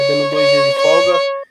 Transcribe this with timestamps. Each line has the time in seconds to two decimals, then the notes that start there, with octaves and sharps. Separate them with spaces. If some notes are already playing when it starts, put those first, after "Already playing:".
Already playing: C#5
0.35 C#5
0.79 C#5